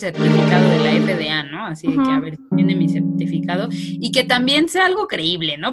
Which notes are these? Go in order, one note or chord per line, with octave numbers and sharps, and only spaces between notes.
D#3 G#3 A3 D4 G4 A#4
E3 F#3 G3 C#4